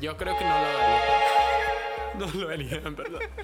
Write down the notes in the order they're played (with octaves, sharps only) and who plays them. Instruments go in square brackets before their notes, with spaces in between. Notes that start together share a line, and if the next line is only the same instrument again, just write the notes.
[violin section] A4 A#4 C#5 D#5 F5 G#5